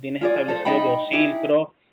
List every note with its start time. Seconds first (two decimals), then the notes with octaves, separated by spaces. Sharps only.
0.21 F4 G#4 D5
0.48 A4 C5
0.65 D#4 D#5 G5 B5
1.12 D#4 E4 G4 G#4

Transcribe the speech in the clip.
tienes establecido que Osil, Kroos